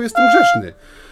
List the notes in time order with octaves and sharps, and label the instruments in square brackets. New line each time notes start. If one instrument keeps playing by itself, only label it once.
[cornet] F5